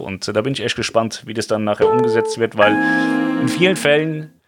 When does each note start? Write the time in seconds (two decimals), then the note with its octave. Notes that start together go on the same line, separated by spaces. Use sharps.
1.82 A4
2.63 E3 A#3 C4 D#4 G#5 G#6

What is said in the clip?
Und äh, da bin ich echt gespannt, wie das dann nachher umgesetzt wird, weil in vielen Fällen